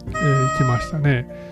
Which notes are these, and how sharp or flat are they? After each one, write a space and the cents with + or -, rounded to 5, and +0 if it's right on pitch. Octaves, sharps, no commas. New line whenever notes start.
D#5 +20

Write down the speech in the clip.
え行きましたね。